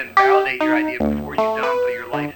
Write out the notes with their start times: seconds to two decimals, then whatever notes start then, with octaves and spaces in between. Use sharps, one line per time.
0.17 G4
0.61 D#4
1.00 D2
1.38 A3
1.63 B4
2.13 D3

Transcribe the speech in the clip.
and validate your idea before you dump your life